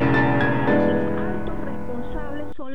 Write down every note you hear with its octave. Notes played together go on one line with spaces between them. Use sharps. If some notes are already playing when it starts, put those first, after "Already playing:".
Already playing: E1 E2 C#3 E3 A6
A6
G#6
G2 E3 G#3 B3 D4 A6